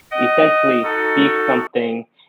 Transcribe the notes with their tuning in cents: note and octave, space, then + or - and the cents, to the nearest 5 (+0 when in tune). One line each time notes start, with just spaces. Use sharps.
D#5 +0 F#5 +40
D#4 +10 F#4 +0 A4 +20